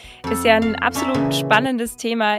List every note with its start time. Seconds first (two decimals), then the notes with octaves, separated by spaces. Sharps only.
0.24 F2 A4
0.62 F5
0.95 C#4 D4 C#5 E5 A5 A#5
1.14 A#2 C#3 E3